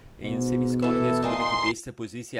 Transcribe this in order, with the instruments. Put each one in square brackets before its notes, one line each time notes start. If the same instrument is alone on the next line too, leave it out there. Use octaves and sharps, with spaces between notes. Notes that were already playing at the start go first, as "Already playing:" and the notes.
[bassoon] G#2 [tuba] B2
[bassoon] E3 [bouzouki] E4 A4
[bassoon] A#2 [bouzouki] D#4 A#4 G#5 [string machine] C6